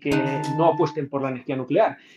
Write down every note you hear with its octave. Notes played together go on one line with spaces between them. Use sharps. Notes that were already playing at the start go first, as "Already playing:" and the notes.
D3 D#3 D#4 F#5 A5